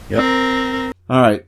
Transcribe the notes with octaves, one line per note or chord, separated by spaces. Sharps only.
C4 A#4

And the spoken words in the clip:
Yep. All right.